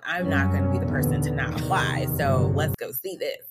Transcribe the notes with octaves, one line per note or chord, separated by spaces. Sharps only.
F#2 F#3 G3 C#4
D#2 A#2 D3 E3 B3
E2 C3 D#3
G1 C3 F#3